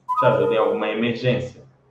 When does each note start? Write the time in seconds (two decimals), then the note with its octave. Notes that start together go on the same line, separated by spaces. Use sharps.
0.09 B5
0.16 D#6
0.23 A5
0.31 C#5
0.38 A#4